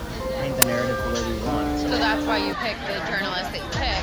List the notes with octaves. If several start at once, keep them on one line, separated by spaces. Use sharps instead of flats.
C5
G4
D3
A#4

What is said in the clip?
paint the narrative the way we want. So So that's why you pick the journalists that you pick.